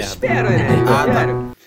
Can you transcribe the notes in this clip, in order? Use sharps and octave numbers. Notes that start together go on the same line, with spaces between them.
C3
B2
A#2
B2
C3
B2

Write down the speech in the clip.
espero, né? Eu ah, tá. espero. Tá.